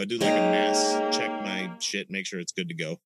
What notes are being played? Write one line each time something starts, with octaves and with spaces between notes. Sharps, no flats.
G#3 A#3 D#4 G4 C#5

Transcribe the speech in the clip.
I do like a mass check my shit, make sure it's good to go.